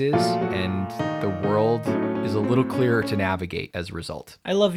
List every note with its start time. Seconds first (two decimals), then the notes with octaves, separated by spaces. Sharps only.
0.13 A#2 F3 F#3 A3 F4
0.41 F#3 F#4
0.99 D#3 D#4
1.43 D#3 D#4
1.86 A2 F#3 A3 C#4
1.95 D#4
2.02 C#4
2.15 C#4
2.44 C4
2.73 C#4
3.02 C#4